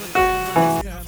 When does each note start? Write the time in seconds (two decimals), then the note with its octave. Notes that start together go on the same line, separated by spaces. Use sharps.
0.15 F#4
0.56 E3